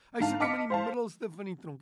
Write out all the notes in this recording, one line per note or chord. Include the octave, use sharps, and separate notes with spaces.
G#2 D3 F5 A5
D#5 A5 D6 F6 B6 C#7
C5 F5 A5